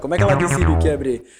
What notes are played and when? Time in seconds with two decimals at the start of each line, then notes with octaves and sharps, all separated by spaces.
0.18 G#2
0.29 C#3
0.40 F3
0.50 C#3
0.61 E2